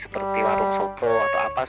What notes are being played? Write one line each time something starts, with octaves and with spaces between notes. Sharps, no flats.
G3
C#5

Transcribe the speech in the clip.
seperti warung soto atau apa